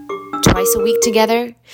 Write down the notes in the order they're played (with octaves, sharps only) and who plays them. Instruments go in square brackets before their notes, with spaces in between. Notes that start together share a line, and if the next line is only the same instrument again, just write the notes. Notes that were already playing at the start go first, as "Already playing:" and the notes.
Already playing: [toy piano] D4
G4 D6
D4 E6
A#4 D6
A#4
G4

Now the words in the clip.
twice a week together.